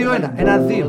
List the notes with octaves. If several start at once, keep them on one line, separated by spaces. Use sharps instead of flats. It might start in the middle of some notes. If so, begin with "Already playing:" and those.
Already playing: F3 C4 E4
F3 C4 E4 G4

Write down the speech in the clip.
2-1, εν- ένα εν Ντούρο δύο.